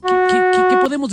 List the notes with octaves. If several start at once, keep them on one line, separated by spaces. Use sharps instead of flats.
F#4